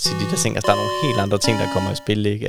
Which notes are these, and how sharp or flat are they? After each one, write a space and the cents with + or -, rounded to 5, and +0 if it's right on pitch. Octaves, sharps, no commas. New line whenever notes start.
E3 +20 F#4 +0
F#4 -10 D5 -10 C6 -20
C#4 +0 D5 +0 B5 -45